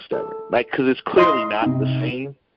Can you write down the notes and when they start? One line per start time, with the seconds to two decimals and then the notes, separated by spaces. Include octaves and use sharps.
0.13 A4
1.16 E4 D#5 C6
1.62 C3 D#4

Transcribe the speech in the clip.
stubborn. Like, because it's clearly not the same,